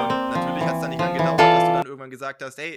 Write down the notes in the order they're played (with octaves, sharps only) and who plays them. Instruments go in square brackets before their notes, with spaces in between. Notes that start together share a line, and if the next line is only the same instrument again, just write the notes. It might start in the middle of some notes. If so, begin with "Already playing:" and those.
Already playing: [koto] A#3 [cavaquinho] D5 G5 C6
[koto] C4
F3
E3
F3
E3
[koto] E3 [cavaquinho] F4 A4 D5 F5